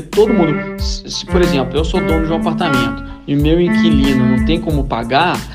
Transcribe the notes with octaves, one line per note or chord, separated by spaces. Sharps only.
G3
F3
G3
A3
C#4
A3
A3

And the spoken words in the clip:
todo mundo, se por exemplo, eu sou dono de um apartamento e meu inquilino não tem como pagar